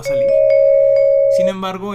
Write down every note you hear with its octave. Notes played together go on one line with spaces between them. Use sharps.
C#5
D#5
C#5
C#5